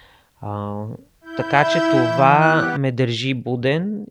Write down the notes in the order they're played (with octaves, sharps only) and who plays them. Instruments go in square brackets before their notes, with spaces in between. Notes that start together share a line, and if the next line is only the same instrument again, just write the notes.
[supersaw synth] E4 G6
[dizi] E5
[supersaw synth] E3
[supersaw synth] B3 G4 [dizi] F#6